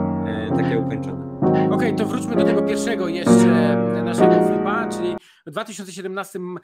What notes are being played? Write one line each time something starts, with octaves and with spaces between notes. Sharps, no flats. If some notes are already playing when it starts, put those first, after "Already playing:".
Already playing: F#2 D#3 A#3 C#4
C#3 F3 C4
G#2 D#3 F#3 C4 F#4
F3 G#3 C#4
A#2 F#3 A#3
F3 G#3 D#4 F#4